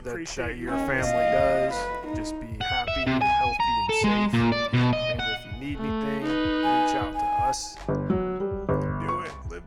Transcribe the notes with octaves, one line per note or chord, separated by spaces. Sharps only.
C#4
D#5 F5
B4
D#4
F#5
E5
C3
G#5
A#5
A4
G#3
A#2
D5
B2
D#5
F#5
A3
D#4 B4
G#5
G#5
G1
F#3
G3
G1
C#6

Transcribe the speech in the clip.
that, that your family listening. does, just be happy and healthy and safe. yeah, And if you need anything, reach out to us. do it. Live